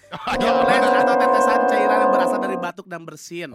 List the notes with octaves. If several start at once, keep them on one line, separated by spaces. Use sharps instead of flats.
D3 A#3 B3 C#4 E4 C5